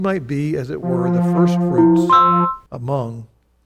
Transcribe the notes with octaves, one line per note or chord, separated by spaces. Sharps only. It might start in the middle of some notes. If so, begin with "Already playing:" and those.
F3
E4
C6 E6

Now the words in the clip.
might be, as it were, the first fruits among